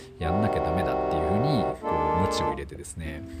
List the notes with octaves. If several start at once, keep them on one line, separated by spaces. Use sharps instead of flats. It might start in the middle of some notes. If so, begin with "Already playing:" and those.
C3 D#3 G3 F#4
G#3 A#3 D4 F4 A4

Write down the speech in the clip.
やんなきゃダメだっていうふうにこう無知を入れてですね、